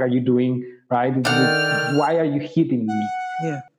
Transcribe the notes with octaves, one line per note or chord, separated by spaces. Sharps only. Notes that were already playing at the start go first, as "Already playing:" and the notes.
D#3 D4 A4 D5 F#5 G5 F6
F#5